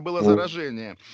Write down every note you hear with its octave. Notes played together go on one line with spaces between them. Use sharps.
G#2